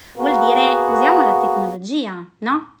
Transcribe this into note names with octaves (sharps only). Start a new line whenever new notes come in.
A#3 B3 F#4 G#4